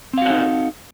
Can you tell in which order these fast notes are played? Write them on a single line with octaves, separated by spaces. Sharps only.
C4 F5 F#4 A4 D#4